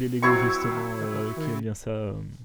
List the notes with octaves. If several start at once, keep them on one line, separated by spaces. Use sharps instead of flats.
F#3 C4 E4 C#6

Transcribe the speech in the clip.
les Lego justement, Ah, euh, Oui, qui aime bien ça.